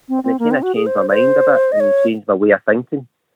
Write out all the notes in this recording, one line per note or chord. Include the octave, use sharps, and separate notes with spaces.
C4
C4
A#3
C4
F#4
G#4
C5
C5
D#5
C#5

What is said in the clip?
And it kind of changed my mind a bit and changed my way of thinking.